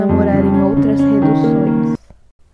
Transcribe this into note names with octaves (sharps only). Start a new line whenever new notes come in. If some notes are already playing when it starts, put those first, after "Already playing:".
Already playing: G3
F2
C#3
C#4
C#3
C#4
D#3
A#3
A#3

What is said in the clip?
a morar em outras reduções.